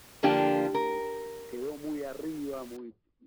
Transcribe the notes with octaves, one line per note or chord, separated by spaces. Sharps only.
D3 F3 A#3 D4 F4 G4
A#4